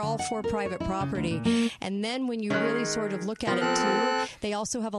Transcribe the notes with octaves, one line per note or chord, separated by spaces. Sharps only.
D3
F#5
A#4
C#5
E4
C#3
D2
A#2
A#3
D#3 G#3 C#4 F#6
C7
F3 B3 A#4
C4 A4 F#6